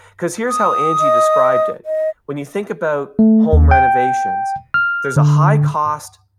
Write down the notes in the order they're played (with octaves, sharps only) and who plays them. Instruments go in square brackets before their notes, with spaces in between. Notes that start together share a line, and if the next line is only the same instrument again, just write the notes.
[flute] D#6
[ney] D#5
D#5
[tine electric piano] A3
D#2
G5
F6
D3